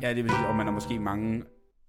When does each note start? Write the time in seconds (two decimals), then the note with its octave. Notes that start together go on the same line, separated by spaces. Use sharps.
0.29 D2 G#2 C#3 A3 G4 B4 A#5